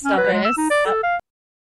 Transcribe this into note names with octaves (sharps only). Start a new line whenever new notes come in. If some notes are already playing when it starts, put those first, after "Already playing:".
C#4
B4
G#3
E6
D#4
D5
A4
F5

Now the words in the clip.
Taurus. Yep.